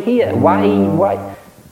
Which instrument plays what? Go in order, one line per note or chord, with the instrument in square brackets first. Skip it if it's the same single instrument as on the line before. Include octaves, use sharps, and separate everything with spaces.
[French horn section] G2